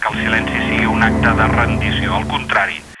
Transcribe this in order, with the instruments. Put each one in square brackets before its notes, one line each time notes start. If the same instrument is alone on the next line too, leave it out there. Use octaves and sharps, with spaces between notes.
[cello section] D2 G2 C3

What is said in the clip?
que el silenci sigui un acte de rendició, al contrari,